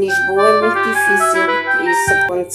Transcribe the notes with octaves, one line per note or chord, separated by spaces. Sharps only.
G5
D5
F4
G4
G#5
E5
E4
B4
G5
A#5
G5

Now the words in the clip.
Lisboa é muito difícil que isso, aconte...